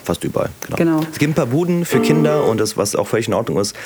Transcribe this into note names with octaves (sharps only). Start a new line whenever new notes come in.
A#3 D4 G4 A4
G4 A4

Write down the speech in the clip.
fast überall. Genau. genau. Es gibt ein paar Buden für Kinder und das, was auch völlig in Ordnung ist.